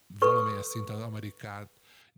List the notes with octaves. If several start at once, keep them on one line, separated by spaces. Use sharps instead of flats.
A4 B4 C#6